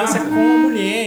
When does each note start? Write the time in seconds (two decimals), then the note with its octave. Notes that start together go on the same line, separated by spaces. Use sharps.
0.08 D4
0.13 F#3
0.19 D#4
0.24 D4
0.29 D#4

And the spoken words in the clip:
dança com a mulher.